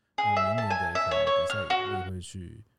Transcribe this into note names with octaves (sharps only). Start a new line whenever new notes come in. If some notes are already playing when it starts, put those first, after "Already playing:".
G#4
E5
A5
G#5
E5
C#5
C#5
F6
F#4